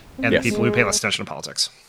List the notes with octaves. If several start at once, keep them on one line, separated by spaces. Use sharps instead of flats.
C4
G#3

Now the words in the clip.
and Yes. the people who pay less attention to politics.